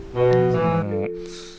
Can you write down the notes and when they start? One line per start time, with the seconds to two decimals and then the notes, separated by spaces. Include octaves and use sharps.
0.15 B2
0.54 E3